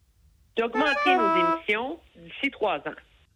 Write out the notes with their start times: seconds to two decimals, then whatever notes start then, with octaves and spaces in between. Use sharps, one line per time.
0.75 A4
0.85 G#5
0.96 D5
1.06 F#4
1.17 E4